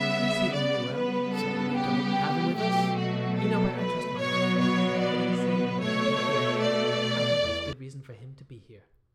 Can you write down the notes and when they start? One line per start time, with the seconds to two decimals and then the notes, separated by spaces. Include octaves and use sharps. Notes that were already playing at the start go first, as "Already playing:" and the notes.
Already playing: C#3 G3 B3 E5
0.54 D5
0.94 C#3 G3 B3 B4
1.34 A4
1.75 G4
2.55 B2 F#3 A3 G4
2.97 F#4
3.37 A4
3.78 B4
4.18 B2 F#3 B3 C#5
4.58 C#5
5.00 D5
5.40 B4
5.80 B2 A3 C#5
6.61 D5
7.43 E2